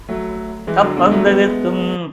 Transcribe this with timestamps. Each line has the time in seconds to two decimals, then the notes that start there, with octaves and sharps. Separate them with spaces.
0.09 F#3 A3
0.67 E3 G#3
0.82 D3 F#3
0.97 B2 D3
1.07 G#3
1.11 F#3 A3
1.26 G#3 B3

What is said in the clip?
கப்பந்தவிற்கும்